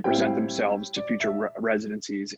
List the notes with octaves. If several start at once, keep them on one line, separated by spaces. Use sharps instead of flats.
A2 G3 C4 E4 G5
F5
G5
D5
E5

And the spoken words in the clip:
present themselves to future re- residencies